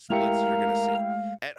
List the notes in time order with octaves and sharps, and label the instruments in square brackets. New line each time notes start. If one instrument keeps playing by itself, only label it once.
[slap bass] G#3 A3 [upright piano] E4 G4 C#7 [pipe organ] A#4 A#5 [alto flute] F5